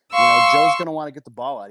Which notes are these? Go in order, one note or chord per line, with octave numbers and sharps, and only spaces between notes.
F5 C6 C#6 E6